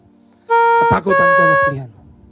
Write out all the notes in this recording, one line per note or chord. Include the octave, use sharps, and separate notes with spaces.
A#4
C#5